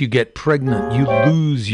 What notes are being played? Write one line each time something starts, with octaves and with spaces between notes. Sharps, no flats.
D#2 G#4
G3 C5 C#5 E5 G5